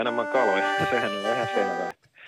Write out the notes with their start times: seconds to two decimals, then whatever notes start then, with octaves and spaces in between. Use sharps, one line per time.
0.04 D4
0.33 G4
0.63 D5
0.93 D5
1.24 G4
1.53 B3